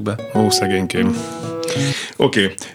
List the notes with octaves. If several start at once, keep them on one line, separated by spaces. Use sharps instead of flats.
C#5
F#4
A#3
E3
E3
C#3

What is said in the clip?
be. Ó, szegénykém. Oké, okay.